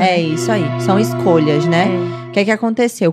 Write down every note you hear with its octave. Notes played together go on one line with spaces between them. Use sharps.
B2 F4 E5 F5 B5 C#6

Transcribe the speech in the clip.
É né? isso aí. São escolhas, né? É. O que é que aconteceu?